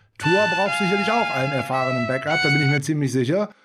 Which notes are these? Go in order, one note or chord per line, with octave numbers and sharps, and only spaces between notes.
A5 F#6
F5 G#5
E5
F#5 C#7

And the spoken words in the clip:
Tour braucht sicherlich auch einen erfahrenen Backup, da bin ich mir ziemlich sicher.